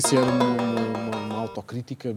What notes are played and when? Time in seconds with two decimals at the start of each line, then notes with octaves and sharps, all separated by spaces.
0.04 A#3 A#4
0.17 C5
0.23 G3
0.28 C#5
0.40 A#3 B4
0.59 G3
0.77 A#3
0.95 G3
1.12 G3 A#4
1.31 G3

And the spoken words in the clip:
se era uma, uma, uma autocrítica,